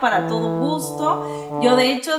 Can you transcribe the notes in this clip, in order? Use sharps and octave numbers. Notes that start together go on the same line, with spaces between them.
E3
D3
D3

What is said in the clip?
para todo gusto. Yo de hecho